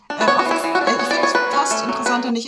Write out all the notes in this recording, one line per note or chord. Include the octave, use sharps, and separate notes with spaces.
D4
B4
B3 C#5
F#4
E3
E4
E3
F#4
D4
C#5
B3 C#5
D5
E3
C#5
F#3 B4
C#4
A3
F#3
F#3 B4